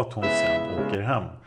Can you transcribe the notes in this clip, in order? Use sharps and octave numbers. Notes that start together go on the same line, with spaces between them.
C#3 G#3 B3 E4 B4 E5
C#3 G#3